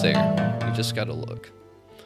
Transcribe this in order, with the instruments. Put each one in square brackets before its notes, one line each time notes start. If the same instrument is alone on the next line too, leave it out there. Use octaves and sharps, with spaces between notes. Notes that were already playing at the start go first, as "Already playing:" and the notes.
Already playing: [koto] A2 F3 [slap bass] E3 G3
[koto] A3
A#2
A#2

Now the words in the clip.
there. You just gotta look.